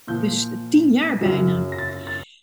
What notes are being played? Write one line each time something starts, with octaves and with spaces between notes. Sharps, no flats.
A#2 F3 G6
F#2 C#3 F#3
A#6
A6
A6